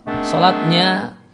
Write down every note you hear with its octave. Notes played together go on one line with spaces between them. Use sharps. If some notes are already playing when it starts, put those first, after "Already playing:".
D#3 G#3 A3 B3 C4 D4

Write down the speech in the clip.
sholatnya